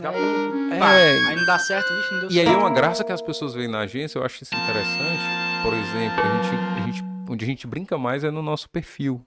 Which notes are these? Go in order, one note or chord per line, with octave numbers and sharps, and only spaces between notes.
D4 A#4
C#4
C#6 G#6
G6
C5 F#6
A#3 E4
F3 A#3 C4 A5
F#3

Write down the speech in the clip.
já e pronto. pá. É, Aí não dá certo, vixe, não deu E certo. aí é uma graça que as pessoas veem na agência, eu acho isso interessante. Por exemplo, a gente, a gente, onde a gente brinca mais é no nosso perfil,